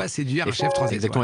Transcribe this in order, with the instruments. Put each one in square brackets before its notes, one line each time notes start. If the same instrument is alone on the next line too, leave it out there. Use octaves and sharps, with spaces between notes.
[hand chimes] F#4 C#5 G#5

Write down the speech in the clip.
fois séduire un Et- chef 3 Exactement.